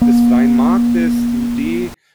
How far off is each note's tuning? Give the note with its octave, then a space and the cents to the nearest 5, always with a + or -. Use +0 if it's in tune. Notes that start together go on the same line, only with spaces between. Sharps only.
A#3 +40